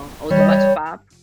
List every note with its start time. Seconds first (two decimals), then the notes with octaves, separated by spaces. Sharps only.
0.30 G3 C#5
0.40 D#5
0.51 C#5